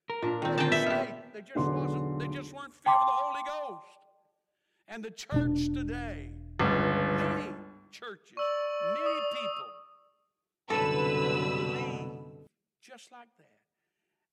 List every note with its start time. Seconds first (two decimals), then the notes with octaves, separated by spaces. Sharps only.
0.10 A#4
0.22 A#2 D4
0.42 D#3 C4
0.58 D3 C4 D#4 G#4 G5 A5
0.72 B3 E5
0.86 F4 G4
1.55 B1 E2 D3 C6
2.86 G5 A5 C6 D6
5.32 E1 B2 D4
6.59 G1 C#2
8.37 D5 C#6 E6 F#7
9.06 D#6
10.70 C2 F#2 B2 D3 A4 B4 E6